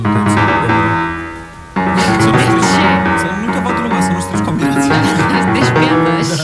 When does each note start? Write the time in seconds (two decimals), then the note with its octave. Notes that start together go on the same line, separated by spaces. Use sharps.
0.05 G#2
0.15 G#2
0.26 G#2
0.37 E2
0.48 E2
0.69 E2
1.76 F#2
1.86 E2
1.97 F#2
2.08 A2
2.19 A2
2.34 B2
2.47 A2
2.62 F#2
2.73 E2
2.84 F#2
3.05 E2
3.48 F#2
3.69 E2
3.91 F#2
4.34 G#2
4.62 C#3
4.76 C#3
4.90 D#3
5.04 F#2
5.19 E2
5.33 F#2
5.47 A2
5.62 B2
5.76 D#3
5.90 E3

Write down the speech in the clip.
nu te ții de mână. Să nu de strici, ce? Să nu te vadă lumea, să nu strici combinația. știi? Strici piața, da. Da.